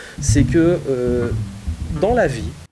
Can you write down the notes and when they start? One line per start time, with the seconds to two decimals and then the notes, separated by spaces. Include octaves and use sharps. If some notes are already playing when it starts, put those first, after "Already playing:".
0.18 D3
0.28 A2
0.37 B2
0.48 B2
0.63 D3
1.07 E2
1.16 A2
1.22 G2
1.30 A2
1.36 G2
1.67 E2
1.80 E2
1.89 E3
1.96 D3
2.10 E3
2.25 D3
2.40 E2